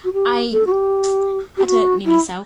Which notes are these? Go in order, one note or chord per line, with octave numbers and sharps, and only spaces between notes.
F#4
G4
A4
F#4
G4
G4
F#4
E4